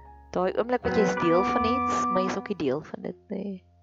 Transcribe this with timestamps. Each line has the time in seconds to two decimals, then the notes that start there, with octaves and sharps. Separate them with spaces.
0.85 F#3 B3 C4 B4
1.17 B3 B4 D6